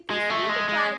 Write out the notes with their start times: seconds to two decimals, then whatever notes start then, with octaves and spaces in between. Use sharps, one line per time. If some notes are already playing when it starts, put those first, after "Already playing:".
0.10 G#3
0.30 A3
0.49 G#3
0.69 G#3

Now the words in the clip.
que ter isso muito claro.